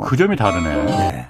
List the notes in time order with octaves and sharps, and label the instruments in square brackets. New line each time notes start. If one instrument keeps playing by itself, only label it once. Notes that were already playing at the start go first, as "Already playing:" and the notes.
[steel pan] E5 [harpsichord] C#6 D#6
[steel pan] D4 D#4 C5
[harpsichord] G3 G4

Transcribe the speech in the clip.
그 점이 다르네.